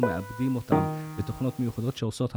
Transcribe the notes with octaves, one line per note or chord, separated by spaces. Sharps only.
B4
D#3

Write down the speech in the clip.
מעבדים אותם בתוכנות מיוחדות שעושות